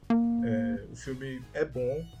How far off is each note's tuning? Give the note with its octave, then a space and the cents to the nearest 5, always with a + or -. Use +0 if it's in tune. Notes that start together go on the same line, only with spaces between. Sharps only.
A#3 +5